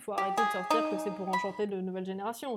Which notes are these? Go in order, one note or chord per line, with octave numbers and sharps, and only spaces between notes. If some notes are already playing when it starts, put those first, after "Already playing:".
G4
G#4
D#4
B5